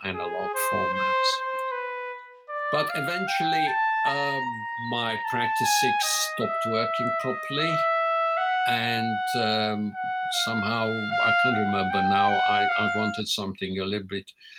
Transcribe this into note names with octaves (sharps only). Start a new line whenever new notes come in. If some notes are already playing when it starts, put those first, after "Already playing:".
G#4
C5
C5
C5
B4
D5
F5
G5
A5
A#5
A#5
A5
G#5
D#5
E5
D#5
E5
F#5
F#5
F#5
F5
F5
F#5
G5
F#5
F5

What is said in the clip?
analog formats. But eventually, um, my six stopped working properly. And um, somehow, I can't remember now, I, I wanted something a little bit